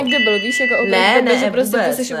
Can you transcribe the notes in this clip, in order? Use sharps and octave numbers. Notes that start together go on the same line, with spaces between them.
B6 E7 F#7